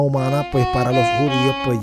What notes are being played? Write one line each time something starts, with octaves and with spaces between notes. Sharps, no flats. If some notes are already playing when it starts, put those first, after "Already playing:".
F4
F#4
F4
C#4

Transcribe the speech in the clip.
humana, pues para los judíos, pues